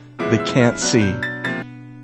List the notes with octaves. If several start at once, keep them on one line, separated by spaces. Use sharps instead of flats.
C#3 F3 G#3 B3 E4 D6
E6
F6
F#3 B3 D4 F#6
G6
A6
C3 F3 A#3 A6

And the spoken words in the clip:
they can't see.